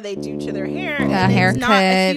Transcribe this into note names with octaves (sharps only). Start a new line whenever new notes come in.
D2
C#2
F#2 B2 A3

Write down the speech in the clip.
they do to their hair A and it's not a haircut.